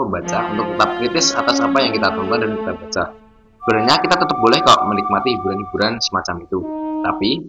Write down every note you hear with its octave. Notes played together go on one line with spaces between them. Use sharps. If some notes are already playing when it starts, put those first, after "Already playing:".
F3
F4
C#4
A3
F#5 D6
D#4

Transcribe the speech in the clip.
pembaca untuk tetap kritis atas apa yang kita tonton dan kita baca. Sebenarnya kita tetap boleh kok menikmati hiburan-hiburan semacam itu. Tapi